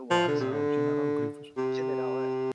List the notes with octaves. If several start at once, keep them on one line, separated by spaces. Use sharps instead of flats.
F3
D3
C3
D3
C3